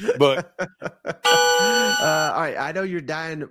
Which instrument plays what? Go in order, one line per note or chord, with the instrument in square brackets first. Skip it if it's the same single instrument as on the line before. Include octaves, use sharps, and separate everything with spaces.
[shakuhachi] B4 [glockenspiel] G#5 D6 G7 [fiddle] F#6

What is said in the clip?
But uh, all right, I know you're dying.